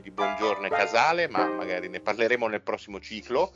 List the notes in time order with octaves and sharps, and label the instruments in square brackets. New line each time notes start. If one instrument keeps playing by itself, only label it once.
[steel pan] E5 F5 G#5 B5 D6
D5 B5 D6 D#6
A4 D#5 F5 G5
D#4 G4 C5 D#5